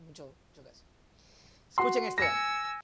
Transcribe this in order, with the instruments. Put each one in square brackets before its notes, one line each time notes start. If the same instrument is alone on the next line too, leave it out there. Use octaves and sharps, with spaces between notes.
[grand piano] F#4 C6
[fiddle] G#5 E6 [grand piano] A#6 C#7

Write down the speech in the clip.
Mucho, mucho caso. Escuchen este dato.